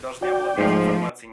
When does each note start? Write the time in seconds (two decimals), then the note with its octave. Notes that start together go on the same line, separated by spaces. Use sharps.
0.22 F#4 D5 G5
0.57 G#2 F3 A3